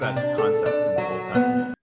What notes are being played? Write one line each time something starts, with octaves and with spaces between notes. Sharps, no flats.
C3
D4
A4
D4
F#3
B3